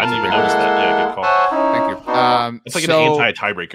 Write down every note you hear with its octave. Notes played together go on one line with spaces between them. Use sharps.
F4 A#4 F5 A5
G#3 A#3 E4 A4 F#5 C6
C5 C#5 E5 F#5 G#5 A5
C#4 D#4 E4
B3 C4 D4 D#4 F#4 C5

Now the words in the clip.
I didn't even notice rules. that. Yeah, good call. Thank you. Um, It's like so- an anti tiebreaker.